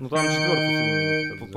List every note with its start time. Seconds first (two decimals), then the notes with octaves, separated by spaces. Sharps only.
0.15 D#3 G6 C#7 D7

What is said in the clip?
Ну там четвертый фильм не хотят сделать.